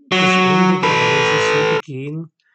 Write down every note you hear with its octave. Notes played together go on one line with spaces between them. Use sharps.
F#3
A4 B4